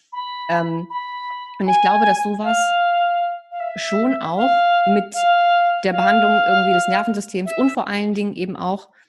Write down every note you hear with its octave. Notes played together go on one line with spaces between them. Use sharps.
B5
B5
G#5
F5
F5
E5
F5
F5
F5
E5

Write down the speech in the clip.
Ähm, und ich glaube, dass sowas schon auch mit der Behandlung irgendwie des Nervensystems und vor allen Dingen eben auch